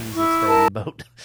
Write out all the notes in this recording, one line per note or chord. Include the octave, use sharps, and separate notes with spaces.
E4 C#6
A#4 A5